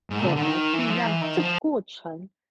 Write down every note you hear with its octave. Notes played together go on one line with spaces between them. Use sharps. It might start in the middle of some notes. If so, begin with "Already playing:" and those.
G#2
D3
D3
D#3
E3
F3
E3
D#3
F3